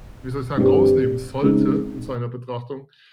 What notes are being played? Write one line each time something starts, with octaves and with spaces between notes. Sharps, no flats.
G2 G3 C4 G4
C#3 G#3 C4 D#4